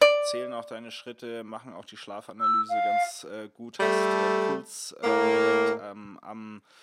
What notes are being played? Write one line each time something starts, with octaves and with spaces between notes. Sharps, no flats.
D5
E6
F5
G3 A3 A4
A2 A#3